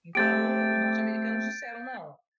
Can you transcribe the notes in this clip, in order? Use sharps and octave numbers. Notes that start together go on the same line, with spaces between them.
A3 C4 G4 G6 A6 D7